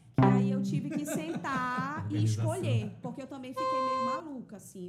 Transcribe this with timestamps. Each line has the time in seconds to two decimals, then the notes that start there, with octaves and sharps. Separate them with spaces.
0.18 C3 G3
3.57 C5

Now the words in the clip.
Que aí eu tive que sentar e escolher. Porque eu também fiquei meio maluca, assim.